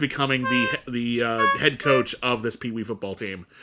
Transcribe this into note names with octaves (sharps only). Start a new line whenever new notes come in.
C5
C#5
D5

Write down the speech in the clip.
becoming the the uh, head coach of this pee wee football team